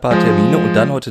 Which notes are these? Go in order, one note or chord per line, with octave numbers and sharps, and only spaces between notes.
F3 G#3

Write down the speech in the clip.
paar Termine und dann heute